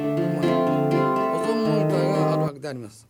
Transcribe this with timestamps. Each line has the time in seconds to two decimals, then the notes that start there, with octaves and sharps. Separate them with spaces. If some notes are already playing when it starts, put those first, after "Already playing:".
Already playing: D3 A3 D4
0.17 F3
0.42 A3 C4 F4
0.67 D3
0.91 G3 C4 F4
1.16 A3
1.41 D4 A4
1.65 D#3
1.90 G3 C4
2.15 D#3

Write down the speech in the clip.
まあ、オゾンモニターがあるわけであります。